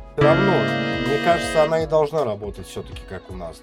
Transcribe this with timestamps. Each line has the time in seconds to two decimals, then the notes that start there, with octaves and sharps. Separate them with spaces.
0.21 C#3 A#3 E4 G#4 C5 D5 D#5 F5